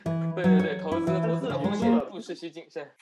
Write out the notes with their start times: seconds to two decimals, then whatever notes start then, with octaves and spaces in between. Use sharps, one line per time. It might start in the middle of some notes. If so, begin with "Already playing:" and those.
0.06 E3
0.44 F#3
0.59 C#5
0.92 E4
1.07 E3
1.50 C#3
1.64 G#3
1.82 A#3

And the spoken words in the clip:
对对对，投资投资的风险，入市需谨慎。